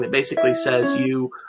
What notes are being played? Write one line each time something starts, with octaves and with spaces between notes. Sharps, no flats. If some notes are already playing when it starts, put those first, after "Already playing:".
Already playing: B4
E4 E5
C#4 C#5